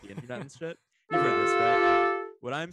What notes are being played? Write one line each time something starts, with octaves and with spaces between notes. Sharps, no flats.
F4 G4 A4